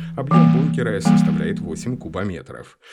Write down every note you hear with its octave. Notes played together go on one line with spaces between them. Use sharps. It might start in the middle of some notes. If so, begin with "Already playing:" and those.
Already playing: E3
E3 G3 A#3
E3 G3 A#3